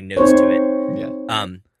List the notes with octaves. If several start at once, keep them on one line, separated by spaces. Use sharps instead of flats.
C4 D#4 C5 C#5